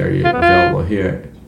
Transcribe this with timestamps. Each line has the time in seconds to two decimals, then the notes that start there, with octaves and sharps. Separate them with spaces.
0.24 F4
0.33 B3
0.42 F4